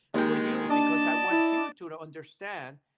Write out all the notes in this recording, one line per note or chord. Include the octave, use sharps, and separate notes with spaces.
D#2 D#3 G#3 G5
D4 D5 D#5 A5
E4